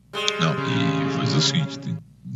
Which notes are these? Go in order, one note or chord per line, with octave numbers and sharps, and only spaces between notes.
G3 G#3
C#3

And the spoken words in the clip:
Não, e vou dizer o seguinte: tem,